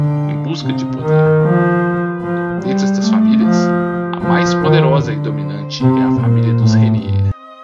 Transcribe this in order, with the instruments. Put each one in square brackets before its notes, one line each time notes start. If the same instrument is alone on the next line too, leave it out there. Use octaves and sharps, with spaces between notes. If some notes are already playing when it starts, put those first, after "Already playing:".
Already playing: [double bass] D3
C3
D#3
F3
F3
G3
A3
F3
F3
D#3
D3
C3
A#2
A2
G2